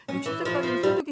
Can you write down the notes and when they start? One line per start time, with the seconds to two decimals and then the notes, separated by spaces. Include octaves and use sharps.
0.09 C#4
0.26 E3
0.45 F3
0.63 F3
0.83 G3